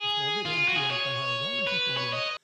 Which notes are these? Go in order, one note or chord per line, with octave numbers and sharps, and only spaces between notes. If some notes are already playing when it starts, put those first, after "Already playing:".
Already playing: G#4
F4
F#4
G#4
C#5
B4
C#5
D#5